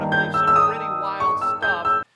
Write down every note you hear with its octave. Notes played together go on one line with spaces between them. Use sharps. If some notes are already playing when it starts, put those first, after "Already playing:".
Already playing: G2 D#3 A#3
G6
E6
E6
D#6
C#6
E6
G6
E6